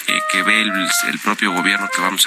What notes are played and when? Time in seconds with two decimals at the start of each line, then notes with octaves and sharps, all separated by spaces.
0.09 D#5
0.69 E5
0.89 F5
1.50 F5
1.89 C5